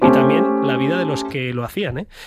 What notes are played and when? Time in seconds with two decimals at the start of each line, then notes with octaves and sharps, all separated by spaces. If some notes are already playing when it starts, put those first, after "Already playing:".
0.01 A3 C#4 G4 C5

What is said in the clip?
Y también la vida de los que lo hacían, ¿eh?